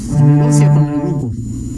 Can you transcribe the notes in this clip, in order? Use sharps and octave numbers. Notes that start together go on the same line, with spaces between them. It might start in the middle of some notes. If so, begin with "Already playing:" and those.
D3